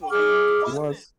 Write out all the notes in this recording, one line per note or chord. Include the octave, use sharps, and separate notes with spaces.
G#4 D6 F6